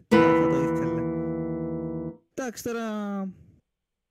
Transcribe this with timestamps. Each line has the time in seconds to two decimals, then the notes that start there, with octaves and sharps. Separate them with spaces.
0.11 D#2 E3 B3 B4